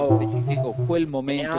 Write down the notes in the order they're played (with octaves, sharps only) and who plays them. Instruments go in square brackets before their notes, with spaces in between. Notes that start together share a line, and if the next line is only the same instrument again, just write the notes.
[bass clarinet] A2
B2
C#3
C3
B2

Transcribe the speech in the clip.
nello specifico, quel momento